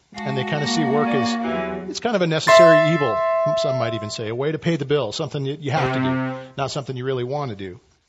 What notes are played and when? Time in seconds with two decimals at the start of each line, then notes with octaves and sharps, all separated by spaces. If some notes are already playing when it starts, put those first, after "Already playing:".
0.14 G#3 F#4 F5 A5
0.61 A#3
1.05 C#4 D4 D5
1.43 E2 E3 F#3 F#4 G4
2.47 E5 C6 A6
5.77 C3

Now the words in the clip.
and they kind of see work as it's kind of a necessary evil. Some might even say a way to pay the bill, something that you have to do, not something you really want to do.